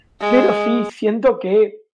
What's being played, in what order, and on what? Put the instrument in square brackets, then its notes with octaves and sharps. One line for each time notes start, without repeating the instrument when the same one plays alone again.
[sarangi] G#3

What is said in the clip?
pero sí siento que